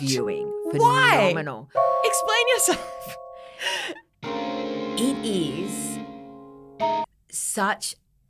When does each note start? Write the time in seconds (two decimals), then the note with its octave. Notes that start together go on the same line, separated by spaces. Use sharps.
0.18 G#4
1.75 C5 C#5 E5 F5 C#6
4.24 C#3 A3 C4 D4 A#4
6.80 A3 D#4 G#4 E5 A#5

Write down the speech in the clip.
viewing. Why? Phenomenal. Explain yourself. it is such